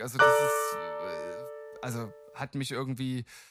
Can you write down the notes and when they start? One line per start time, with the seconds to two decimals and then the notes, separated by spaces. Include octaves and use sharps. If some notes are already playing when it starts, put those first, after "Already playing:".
0.19 A4 D5 A#5 D6 F#6